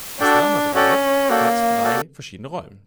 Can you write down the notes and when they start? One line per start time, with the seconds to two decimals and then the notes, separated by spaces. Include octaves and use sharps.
0.20 D4 F#4 A4 D5 G5
0.75 C#4 F#4 A4 D5 G5
1.29 A#3 F#4 A4 D5 G5
1.84 F#4 A4 D5 G5